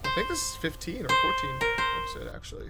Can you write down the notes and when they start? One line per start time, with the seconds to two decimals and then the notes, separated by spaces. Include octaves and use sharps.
0.04 C5
1.09 C5
1.61 A#4
1.78 C5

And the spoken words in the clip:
I think this is 15 or 14 episode actually.